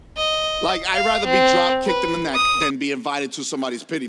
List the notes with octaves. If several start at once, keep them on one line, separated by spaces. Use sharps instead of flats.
D#5
F5
C4
B4
D#6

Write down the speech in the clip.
Like, I'd rather be drop kicked in the neck than be invited to somebody's pity